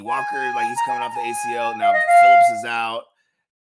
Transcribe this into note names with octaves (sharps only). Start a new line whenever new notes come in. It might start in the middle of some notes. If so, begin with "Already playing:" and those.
G#5
A#5
G#5
A#5
A#5
G#5
F5
D#5
F5